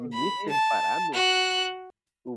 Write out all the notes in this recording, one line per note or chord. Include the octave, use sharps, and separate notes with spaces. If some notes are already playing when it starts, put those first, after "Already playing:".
B5
A5
F#4 F#6